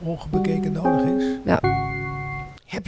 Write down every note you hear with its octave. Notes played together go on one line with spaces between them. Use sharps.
G3 F#4
C4 G#4 C#5 G5
G#1 C#3 F#4 F#5 C#6 C7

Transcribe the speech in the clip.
ogen bekeken nodig is? Ja. Heb